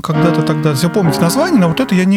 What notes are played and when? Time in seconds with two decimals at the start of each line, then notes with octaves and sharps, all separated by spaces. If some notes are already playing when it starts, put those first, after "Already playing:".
0.13 D#3 A#3 D#4
1.05 C#2 C#3 G#3 C#4 G4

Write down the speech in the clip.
когда-то тогда. Все помните название, но вот это я не